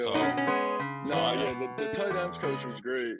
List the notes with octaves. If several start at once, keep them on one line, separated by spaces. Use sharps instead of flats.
B2 D#4
C#4
C#4
G#3 B3
C#3
E3 B3
B2
A3
E2
C#3 G#3 B3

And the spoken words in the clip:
So, no, so I, yeah, the, the tight ends coach was great.